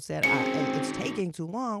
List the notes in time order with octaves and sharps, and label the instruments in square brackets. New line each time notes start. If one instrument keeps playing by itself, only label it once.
[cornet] C4 [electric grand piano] C#4 G#4 [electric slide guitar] D#4 F#4 A#4 [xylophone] C#7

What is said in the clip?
said it's taking too long.